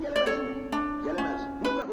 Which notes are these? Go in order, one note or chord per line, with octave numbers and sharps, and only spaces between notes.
D5
A4 C#5
D4
C#4
B4